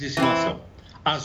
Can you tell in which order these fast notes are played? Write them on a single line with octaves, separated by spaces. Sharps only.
E3 C4 E4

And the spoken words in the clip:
de estimação. As